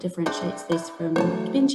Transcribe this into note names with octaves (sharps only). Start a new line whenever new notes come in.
G#3 C4 D4 E5
E4
E3 F#3 A3 C5 C#5 A5